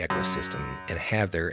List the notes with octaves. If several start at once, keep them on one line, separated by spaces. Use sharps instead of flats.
F#2